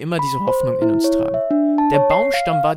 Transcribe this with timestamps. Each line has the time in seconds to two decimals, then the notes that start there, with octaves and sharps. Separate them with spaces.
0.19 B5
0.48 C5
0.82 E4
1.04 C#5
1.34 E5
1.51 D4
1.78 A5
1.94 C#5
2.11 C7
2.34 F5
2.53 F5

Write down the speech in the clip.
immer diese Hoffnung in uns tragen. Der Baumstamm war